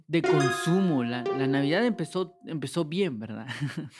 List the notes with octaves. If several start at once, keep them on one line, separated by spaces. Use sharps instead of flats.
F4 F#4 F5
D#6 G#6
G4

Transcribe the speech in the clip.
de consumo. La, la Navidad empezó, empezó bien, ¿verdad?